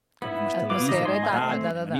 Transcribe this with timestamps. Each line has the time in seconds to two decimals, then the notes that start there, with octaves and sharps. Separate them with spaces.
0.22 B3 E4
0.70 E4 F4 B4 D6
0.89 D#3 D#4 D#5
1.05 D#5 G#5 C6
1.33 A3 C4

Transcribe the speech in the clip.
kao nemaš televizor, nema takva, radio, da, da, nema da.